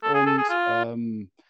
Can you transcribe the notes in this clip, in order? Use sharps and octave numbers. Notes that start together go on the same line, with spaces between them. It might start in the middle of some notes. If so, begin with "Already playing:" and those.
A4
G#4
A4
G#4
F4